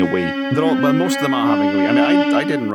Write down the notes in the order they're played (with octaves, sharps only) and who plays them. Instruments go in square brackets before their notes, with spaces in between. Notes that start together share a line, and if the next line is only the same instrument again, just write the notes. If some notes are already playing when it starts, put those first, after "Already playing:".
Already playing: [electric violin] C#4
C4
C#4
D4